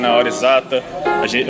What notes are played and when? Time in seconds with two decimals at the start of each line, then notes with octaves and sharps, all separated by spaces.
0.09 D#4 F#4
1.05 F4 G#4